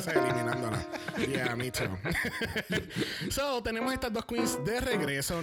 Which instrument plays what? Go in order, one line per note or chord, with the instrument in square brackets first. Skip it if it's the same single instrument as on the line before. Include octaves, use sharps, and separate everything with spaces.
[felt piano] D#4 F4
[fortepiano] C4
A2 B3 C4
B4
D3 F#3 G#3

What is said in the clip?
13 eliminándola. Yeah, me too. so, tenemos estas dos queens de regreso.